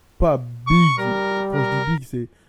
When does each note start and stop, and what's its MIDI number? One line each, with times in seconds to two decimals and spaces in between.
0.67 0.95 85
0.98 1.82 55
0.98 1.43 70
1.54 1.95 70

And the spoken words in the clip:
pas big, quand je dis big, c'est